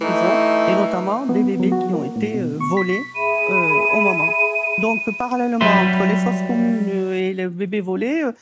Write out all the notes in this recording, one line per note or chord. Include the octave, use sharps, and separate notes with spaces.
E3 A3 D#4
B3
F#3
F#4
A#3
A2
B2
C#6
B6
G#4 E5 B5 D#7
F#3 G3 B4 E5 C6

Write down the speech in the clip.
prison et notamment des bébés qui ont été euh, volés au moment. Donc, parallèlement entre les fosses communes et les bébés volés,